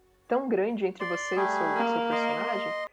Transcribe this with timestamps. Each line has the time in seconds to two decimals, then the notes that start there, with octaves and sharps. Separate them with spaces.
1.00 D5 C6
1.36 G3 A3 G#4
1.76 A#3
2.12 D#5 C6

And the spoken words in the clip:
tão grande entre você e o seu, seu personagem,